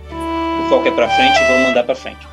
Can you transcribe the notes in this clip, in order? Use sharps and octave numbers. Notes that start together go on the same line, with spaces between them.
E4
G5
E5